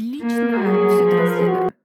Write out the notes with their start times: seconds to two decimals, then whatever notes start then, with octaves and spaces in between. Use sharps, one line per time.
0.22 A#3
0.35 A#4
0.50 A#4
0.57 F#4
0.64 F#3 G#4
1.06 F3
1.19 B4
1.28 A#4
1.39 G#4
1.48 F#4